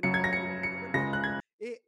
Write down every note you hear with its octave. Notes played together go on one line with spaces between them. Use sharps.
F#2 C#3 F#3 C#7
G#6
A#6
C#7
C#7
C#2 C#3 G#3 A#6
F#6
G#6